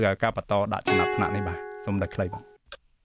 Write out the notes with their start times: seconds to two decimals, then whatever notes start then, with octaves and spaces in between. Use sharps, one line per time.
0.87 F#4 G#4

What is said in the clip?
ការបន្តដាក់ចំណាត់ថ្នាក់នេះបាទសូមតែខ្លីបាទ